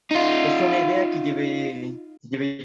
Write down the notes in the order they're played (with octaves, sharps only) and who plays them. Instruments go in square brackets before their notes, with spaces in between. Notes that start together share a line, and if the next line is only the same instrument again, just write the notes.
[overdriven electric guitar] D#4 F4